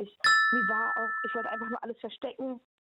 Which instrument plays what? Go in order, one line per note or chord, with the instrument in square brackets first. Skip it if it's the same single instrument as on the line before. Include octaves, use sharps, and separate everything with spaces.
[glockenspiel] E6 A6